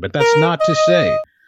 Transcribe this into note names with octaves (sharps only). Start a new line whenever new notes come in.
A#4
D#5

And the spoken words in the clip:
But that's not to say